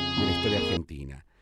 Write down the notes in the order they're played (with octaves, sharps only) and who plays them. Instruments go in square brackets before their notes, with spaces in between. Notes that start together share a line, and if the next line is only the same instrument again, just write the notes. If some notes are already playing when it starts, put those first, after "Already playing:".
Already playing: [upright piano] F2 C#3 [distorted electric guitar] G#4
[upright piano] F2
A#3